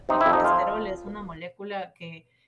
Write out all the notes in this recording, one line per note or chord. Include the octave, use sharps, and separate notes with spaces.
C3 D#4
E4
F2
D#4
F3 F4